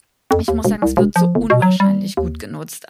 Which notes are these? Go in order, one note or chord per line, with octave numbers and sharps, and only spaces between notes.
F2
D#2
E1
C2
E1
F3
G1
B2
F#3
G3
D#2